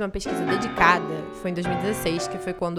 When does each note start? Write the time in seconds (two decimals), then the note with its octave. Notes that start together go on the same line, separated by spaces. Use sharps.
0.25 A3 C4 C#4 E4 F#4
0.47 C#2 B2 C4 F#5 D#6 A6
0.77 G#3 A3 D4 F#4 G4 C#5
1.64 F#1 B1 G5 F6 G6
2.17 F4 F#4 D5